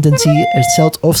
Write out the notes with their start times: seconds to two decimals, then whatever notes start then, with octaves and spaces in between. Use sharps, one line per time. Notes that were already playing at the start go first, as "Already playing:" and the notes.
0.11 C5
0.19 A#4
0.26 E5
0.34 F5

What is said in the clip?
denn sie erzählt oft